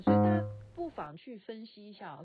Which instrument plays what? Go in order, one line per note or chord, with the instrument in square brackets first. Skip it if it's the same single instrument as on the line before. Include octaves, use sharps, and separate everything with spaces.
[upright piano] G#2